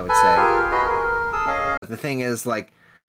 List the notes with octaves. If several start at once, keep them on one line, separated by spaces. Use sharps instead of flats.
A4 B4 G#5
F4 G4 G#4 A#4
F#4 G#4 B4 D#5
A#4
G#4 A4 D#6 E6
C#4 G#4 D#5 F5